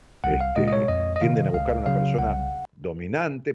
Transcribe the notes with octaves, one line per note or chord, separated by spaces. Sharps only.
C2 F#5
F5
A#2 G#3 D#5
D#5
C#5
F2 D#5
D#5
C3 D#3 F5
C#2 F5
C#3 F#3 F5
C2 F#5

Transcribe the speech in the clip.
Este, tienden a buscar una persona dominante